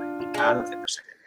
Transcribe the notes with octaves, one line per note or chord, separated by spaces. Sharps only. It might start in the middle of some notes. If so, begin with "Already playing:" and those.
Already playing: D4 F4
F4
G#3 D4
F4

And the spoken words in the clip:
de invitado, etcétera.